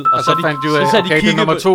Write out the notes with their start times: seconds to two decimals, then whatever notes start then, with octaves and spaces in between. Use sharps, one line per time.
0.05 E6
0.27 C6
0.81 A5
1.15 C7